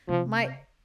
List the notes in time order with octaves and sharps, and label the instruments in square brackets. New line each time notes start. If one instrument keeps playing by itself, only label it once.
[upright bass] C3 [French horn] F3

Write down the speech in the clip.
might